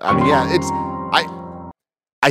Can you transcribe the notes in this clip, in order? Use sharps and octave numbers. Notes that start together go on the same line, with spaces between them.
F2 D#3 G3 C#4 C#6
C6
A#5